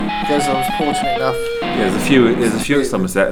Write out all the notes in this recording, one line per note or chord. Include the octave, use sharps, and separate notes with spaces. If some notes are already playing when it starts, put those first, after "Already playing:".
Already playing: F3 G#3 D#4
G#5
G#5
F#5
F#5
G#5
F#5
F#5
F5
A#4
F#2 D#3 G#3 B3 F4
F#4